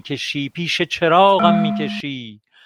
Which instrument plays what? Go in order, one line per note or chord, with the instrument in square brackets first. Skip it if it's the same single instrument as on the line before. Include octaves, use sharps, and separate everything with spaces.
[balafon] G#3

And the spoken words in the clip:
کشی پیش چراغم می کشی.